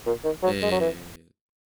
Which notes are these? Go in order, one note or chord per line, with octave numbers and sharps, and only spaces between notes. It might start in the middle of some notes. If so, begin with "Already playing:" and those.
A#2
D#3
F#3
G#3
F#3
E3